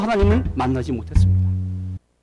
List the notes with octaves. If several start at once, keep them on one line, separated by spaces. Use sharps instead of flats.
F#2
E2
E2
F#2